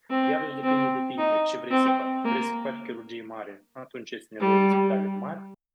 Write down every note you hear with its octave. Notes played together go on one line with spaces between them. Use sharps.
C4
C4
D#4
C4
A#3
G3